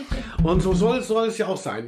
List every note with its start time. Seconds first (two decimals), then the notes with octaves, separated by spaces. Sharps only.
0.11 A#3
0.22 A3
0.38 E3
0.55 D#3
0.71 F3